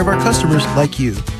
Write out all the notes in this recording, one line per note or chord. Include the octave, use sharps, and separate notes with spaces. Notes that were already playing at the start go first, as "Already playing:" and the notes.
Already playing: F3 B3
C3
C3
G#3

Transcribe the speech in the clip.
of our customers like you.